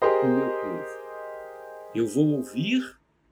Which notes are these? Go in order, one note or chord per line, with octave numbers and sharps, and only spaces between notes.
G4 G#4 A#4 C5 D#5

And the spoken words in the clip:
o meu povo. Eu vou ouvir,